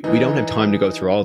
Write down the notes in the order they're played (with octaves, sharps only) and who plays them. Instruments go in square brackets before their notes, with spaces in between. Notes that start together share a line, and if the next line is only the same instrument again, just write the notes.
[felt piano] E3 [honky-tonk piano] D#4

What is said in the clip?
we don't have time to go through all